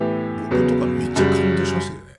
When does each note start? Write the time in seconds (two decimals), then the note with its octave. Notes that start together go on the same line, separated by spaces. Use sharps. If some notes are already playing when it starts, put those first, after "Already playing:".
Already playing: A2 E3 B3 E4 G4
0.51 E2 C#3 F#3 B3
1.16 F#2 C#3 G3